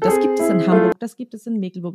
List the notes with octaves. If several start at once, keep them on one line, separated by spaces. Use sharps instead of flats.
A4
C4 G#4
E4
A3 F4